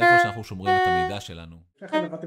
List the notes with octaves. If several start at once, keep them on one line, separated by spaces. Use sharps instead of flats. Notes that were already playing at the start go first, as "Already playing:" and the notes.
F4
F#4
D#4